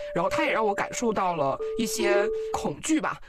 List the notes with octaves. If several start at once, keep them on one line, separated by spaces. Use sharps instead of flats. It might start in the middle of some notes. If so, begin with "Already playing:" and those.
Already playing: D5
D5
A4
F4
F#4
G#4
A4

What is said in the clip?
然后它也让我感受到了一些恐惧吧。